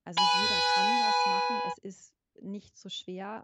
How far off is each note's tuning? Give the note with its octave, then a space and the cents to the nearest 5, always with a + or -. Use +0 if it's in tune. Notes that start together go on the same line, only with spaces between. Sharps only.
B4 +0 G#5 +0